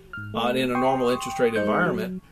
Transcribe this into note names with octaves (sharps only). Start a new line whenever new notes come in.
G#2 F6
A3
G5 C6 C#6 D#6
G#3 D#4 C5 G6 C#7
F#3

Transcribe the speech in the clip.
uh, in a normal interest rate environment